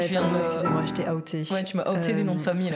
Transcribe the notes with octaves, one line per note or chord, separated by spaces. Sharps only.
F#2 E3 B3 E4
E2 B2 G3 D4 E6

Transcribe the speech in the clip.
Ouais, tu viens pardon, de- excusez-moi, je t'ai outé. Ouais, tu m'as outé du nom de famille, là.